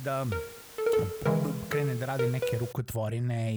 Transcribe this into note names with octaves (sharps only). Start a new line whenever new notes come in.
A#4
A4
A#4
A4
C#3 E3 G#3 A#4
A4
A#4
B4